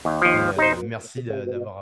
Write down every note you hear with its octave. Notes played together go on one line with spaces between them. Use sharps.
D#2
D#2 F3
D#4 C5